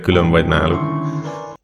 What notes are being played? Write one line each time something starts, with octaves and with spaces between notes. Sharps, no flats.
G2 A#2 G#3 C4
D3 E3 F3 G3 A3 B3
D3 D#3 C#4 E4 C6 C#6
A#4 B4 D5 G#5